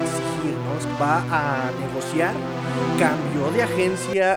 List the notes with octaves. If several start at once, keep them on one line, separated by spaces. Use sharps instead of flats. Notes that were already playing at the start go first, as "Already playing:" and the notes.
Already playing: C3 E3 E4
B2 D4
D4
B2
C4
C3 F3
C3 E3 B3
C4
A2 F3 G#4
B4
B2 C5